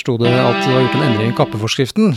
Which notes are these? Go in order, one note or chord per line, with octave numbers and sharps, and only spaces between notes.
G3 E4